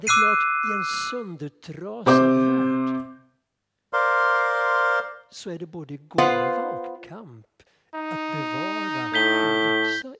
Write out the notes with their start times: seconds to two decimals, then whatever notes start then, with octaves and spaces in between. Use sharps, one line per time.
0.07 D6 E6 F#6 C7 D#7
2.06 C3 C5 D6 G6
3.93 A#4 C5 D5 F5 C6
6.18 B3 F4 B4 C5 F5 F#5
7.94 D#4
9.14 A2 G6 B6 G7